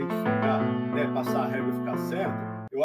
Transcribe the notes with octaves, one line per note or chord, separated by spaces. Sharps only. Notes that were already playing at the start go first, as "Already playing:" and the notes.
Already playing: F3
A3
A2 B3
A3
B2
B2
B2 A3
B2
F3
A2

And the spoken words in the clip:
gente ficar, né, passar a régua e ficar certo, eu